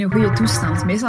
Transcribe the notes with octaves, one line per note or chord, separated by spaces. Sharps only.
C3
A#2
A#2
G#2
A#2
G#2
G#2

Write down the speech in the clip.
een goede toestand. Meestal